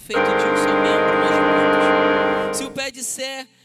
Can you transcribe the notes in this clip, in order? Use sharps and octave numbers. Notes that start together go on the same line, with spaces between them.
G2 D3 G#3 C4 D#4 A#4